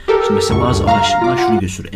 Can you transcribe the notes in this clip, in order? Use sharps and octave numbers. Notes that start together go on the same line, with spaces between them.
G4 A4 A#4
C#2 F#2 C#6
G2
F5 A#5 F6 A#6
F4 D6
F4 F#5